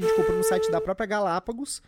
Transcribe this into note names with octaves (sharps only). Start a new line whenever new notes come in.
A4